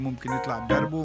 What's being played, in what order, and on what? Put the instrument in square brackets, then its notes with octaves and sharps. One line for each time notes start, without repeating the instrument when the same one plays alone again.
[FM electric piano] A#4 C5 F#5
[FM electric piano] C2 G#2 B2 [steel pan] D#4 C5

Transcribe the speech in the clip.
ممكن يطلع بدربه.